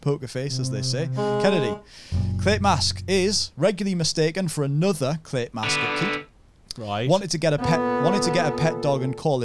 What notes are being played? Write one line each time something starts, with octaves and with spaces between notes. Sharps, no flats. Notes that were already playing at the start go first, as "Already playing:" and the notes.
C3
G#3
F#1 F#2 A#2
D3 B3
A#2 B3 A4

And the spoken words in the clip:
Poker face, as they say. Kennedy, Clate Mask is regularly mistaken for another Clate Mask at Keap. Right. Wanted to get a pet wanted to get a pet dog and call